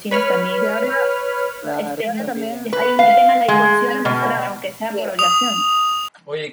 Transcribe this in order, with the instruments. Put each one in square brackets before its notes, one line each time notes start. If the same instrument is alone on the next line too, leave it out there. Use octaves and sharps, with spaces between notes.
[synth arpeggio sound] B4 C#5 B5 F6
[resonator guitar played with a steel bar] B4
F5
G#3
B2
[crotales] D#6 F7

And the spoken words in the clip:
cines también Y ahora, Claro, este, ahora también estén- hay un- que tengan la disposición de mostrar, aunque sea por obligación. Oye,